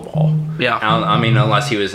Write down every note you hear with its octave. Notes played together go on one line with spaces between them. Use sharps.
D#3
E3
C#3
B2
C#3